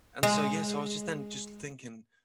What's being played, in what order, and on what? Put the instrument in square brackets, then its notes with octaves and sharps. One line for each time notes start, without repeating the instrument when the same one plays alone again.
[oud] G#3